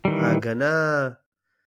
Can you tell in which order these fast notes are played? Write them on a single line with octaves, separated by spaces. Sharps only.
G3 D#3 E3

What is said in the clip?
ההגנה,